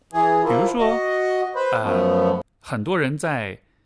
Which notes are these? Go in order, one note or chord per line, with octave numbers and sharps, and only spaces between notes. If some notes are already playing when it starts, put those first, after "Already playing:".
E3 G#4
F3 A#3 E4 F4
F#4 D#5
B4 C5
F#2 F3 A3 B3